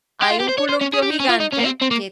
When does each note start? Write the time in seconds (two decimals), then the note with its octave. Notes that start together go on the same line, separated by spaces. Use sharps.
0.22 G4
0.30 F4
0.40 G4
0.48 C5
0.58 C#5
0.69 C5
0.81 C#4
0.93 G#4
1.02 G4
1.10 D#4
1.20 C#4
1.29 F4
1.40 D#4
1.53 C#4
1.59 A#3
1.65 C4
1.82 C4
1.91 A#3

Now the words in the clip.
hay un columpio gigante que